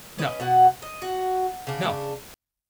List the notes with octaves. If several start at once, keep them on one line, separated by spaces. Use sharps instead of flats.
C#4 B4 D#5
B2 F#4 F#5
D#5
F#4
C#3 D4